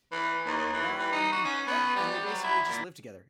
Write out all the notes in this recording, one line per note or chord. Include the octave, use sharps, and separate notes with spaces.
E3
D#2
E3
E3
D#4
F#4
C#4
B3
G3
F#3
E4
A#2